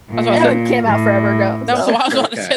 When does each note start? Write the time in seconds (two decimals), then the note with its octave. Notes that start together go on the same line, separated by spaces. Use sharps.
0.11 A#2
0.86 A2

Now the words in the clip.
That's what I That said. came out forever ago. That was so- what I was about to say.